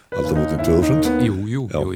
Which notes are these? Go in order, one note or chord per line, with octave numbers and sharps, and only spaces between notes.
B4
D#2
D#4
D#2 E4
D#4
D#3
B3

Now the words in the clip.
aldamótin 2000 jú, jú, Já. jú,